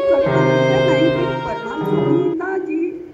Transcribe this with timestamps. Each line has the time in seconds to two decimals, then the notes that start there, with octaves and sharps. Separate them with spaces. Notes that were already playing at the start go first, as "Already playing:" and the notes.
Already playing: C#5
0.26 C3 D#3 C5
1.19 A#4
1.65 G#4
1.81 D#3 G3
1.97 C#3 F3